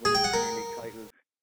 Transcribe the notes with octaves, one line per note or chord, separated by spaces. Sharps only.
G#4
G5
F#5
A#4